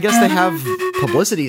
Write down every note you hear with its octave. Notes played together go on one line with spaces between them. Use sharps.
A#3
D#4
E4
F#4
F#4
F#4
F4